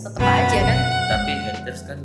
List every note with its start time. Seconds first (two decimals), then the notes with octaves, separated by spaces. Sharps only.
0.17 F#2 B2 G#3 B3 B5
0.61 B2 F#3 F#5
1.14 G#3